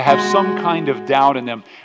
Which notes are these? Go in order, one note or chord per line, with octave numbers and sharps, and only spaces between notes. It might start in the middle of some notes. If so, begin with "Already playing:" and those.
G#3 F#4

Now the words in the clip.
have some kind of doubt in them.